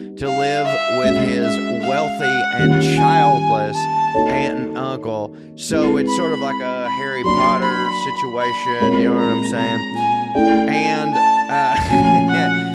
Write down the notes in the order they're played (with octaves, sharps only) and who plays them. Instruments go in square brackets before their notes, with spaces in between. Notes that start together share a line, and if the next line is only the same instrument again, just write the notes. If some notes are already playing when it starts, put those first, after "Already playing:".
Already playing: [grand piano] G3 B3 D#4
[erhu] F5
E5
[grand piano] G#3 C#4 F#4
[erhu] E5
F5
F#5
[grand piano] D#3 G3 A#3 C#4 F4
[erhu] G#5
A5
[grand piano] A#3 D#4 F#4 A4 C#5
G#3 C4 E4 G#4 B4
[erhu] B5
B5
[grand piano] F#3 A#3 D4 [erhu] C6
[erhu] B5
B5
[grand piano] G#3 C4 F4 A#4 C#5
[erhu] A#5
A#5
G#5
[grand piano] A3 C#4 E4 A4 D5 [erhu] G5
[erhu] G#5
A5
A5
[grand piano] A#2 F3 A3 C#4 F#4 [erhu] G#5
[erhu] F#5